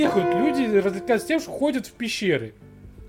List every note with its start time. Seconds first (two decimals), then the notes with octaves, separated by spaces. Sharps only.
0.03 F4 B4